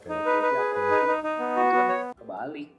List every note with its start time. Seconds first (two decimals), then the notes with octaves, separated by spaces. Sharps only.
0.09 D#4
0.26 B4
0.42 B4
0.58 G#4
0.75 B4
0.91 D#4
1.08 D#4
1.23 D#4
1.40 B3
1.56 F#4
1.73 B3
1.89 C#5